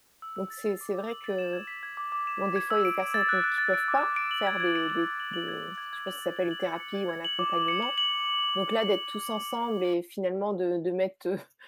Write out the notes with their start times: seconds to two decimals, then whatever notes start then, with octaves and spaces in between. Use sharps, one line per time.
0.22 E6
0.36 E6
0.50 A6
0.66 E6
0.81 D6
0.95 D6
1.10 F#7
1.24 A6
1.39 E7
1.53 G#6
1.67 B6
1.83 G#6
1.97 D6
2.12 D6
2.27 E7
2.42 D6
2.56 G#6
2.70 E6
2.85 D7
3.00 D7
3.14 A6
3.29 F#6
3.44 F#6
3.58 A6
3.74 D7
3.88 D6
4.02 D6
4.16 D7
4.31 F#7
4.47 G#6
4.60 G#6
4.76 D7
4.90 F#7
5.04 G#6
5.20 F#7
5.33 F#7
5.48 G#6
5.63 F#7
5.78 G#6
5.93 G#6
6.07 F#7
6.22 A6
6.37 F#7
6.51 F#7
6.66 C#7
6.80 C#7
6.95 G#6
7.09 G#6
7.24 F#7
7.39 D6
7.54 D6
7.68 C#7
7.82 F#7
7.98 F#7